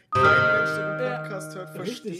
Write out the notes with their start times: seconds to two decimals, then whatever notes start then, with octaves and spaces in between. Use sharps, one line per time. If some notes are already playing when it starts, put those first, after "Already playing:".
0.12 C3 D#6
0.23 D#3 F6